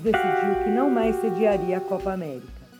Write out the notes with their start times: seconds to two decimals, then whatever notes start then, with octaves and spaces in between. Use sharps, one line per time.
0.14 F#4 G4 F5 F#5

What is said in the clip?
decidiu que não mais sediaria a Copa América.